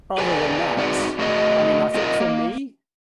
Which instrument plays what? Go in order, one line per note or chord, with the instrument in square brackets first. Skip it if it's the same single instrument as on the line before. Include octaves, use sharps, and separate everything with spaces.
[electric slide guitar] G#4 B4 D5 G5 G#5
G#3 C4 D#4 F#4 G#4 D5
A3 F#4 G#4 A#4 D#5
C4 F4 A#4 D#5
A#3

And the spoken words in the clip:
Other than that, I mean, I think for me,